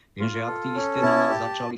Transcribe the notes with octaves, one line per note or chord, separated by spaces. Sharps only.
F4
A4
C#4
E4 A5
G4